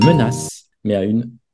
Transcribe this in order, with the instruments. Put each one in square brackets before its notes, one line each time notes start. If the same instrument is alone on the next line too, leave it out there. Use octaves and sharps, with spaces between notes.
[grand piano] G2 D#3 G3 A#3 F4 [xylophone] A#5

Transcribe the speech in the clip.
menace, mais à une